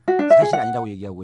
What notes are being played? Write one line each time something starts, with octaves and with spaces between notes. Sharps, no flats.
F#4
D4
E5
G#4
F#5